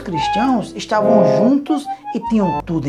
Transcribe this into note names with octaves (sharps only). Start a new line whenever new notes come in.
A5
G#5
C3 F3 G#3
F#5
G5
G#5
A#5
D3 A5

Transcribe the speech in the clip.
cristãos estavam juntos e tinham tudo